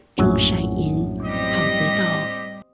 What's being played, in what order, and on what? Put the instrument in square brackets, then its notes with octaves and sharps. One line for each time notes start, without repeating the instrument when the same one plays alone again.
[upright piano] A#1 A2 [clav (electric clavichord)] F#2 F#3
[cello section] G3 C4 G4 [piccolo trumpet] D#5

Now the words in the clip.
种善因，好得到